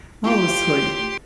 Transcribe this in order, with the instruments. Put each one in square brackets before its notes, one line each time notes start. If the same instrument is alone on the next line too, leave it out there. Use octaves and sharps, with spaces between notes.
[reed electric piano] A3 E4 F4 [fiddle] G4 C6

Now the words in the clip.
ahhoz, hogy